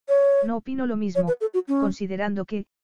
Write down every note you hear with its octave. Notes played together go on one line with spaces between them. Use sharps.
C#5
C#5
B4
A4
F#4
C#4